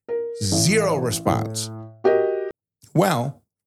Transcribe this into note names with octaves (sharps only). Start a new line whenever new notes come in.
A#4
A1
A2
F#4 G4 A#4 D#5